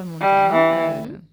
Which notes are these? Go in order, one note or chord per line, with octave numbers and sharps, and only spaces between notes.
G3
E3